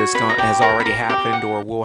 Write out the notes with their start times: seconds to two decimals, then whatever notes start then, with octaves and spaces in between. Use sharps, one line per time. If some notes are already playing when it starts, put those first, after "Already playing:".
Already playing: F#4 C#5
0.15 B4 B5
0.29 A#5
0.38 G4 G5
0.61 A#4 A#5
0.80 B5
0.86 A#4 A#5
1.09 G4 G5
1.33 F#5